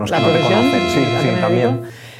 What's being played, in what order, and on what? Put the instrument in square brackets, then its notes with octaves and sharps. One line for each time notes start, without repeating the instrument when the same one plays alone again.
[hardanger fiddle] F4 E5